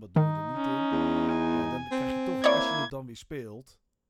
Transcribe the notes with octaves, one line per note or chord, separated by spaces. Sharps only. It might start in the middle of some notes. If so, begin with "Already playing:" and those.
D#3 D#4
C#4
E2
G#5
C4
A#3 E4 C#5 D5 G#6